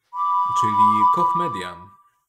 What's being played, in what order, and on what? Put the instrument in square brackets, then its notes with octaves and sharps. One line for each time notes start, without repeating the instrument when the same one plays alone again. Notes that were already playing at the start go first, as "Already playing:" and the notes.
[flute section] B5 D6